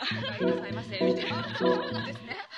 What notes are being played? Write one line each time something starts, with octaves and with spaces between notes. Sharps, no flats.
A2
F#3 B3 E4 B4
A2
F#3 B3 E4 B4
A2
F#3 B3 E4 B4
A2